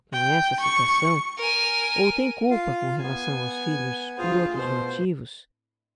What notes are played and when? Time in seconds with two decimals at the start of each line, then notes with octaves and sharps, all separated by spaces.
0.13 G5
0.60 C#6 C#7
1.38 A#4 G#5
2.51 F4 F5
3.02 B3 G#5
4.18 D2 F4 G#4 C5
4.56 B2 C5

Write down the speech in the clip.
com essa situação, ou tem culpa com relação aos filhos por outros motivos,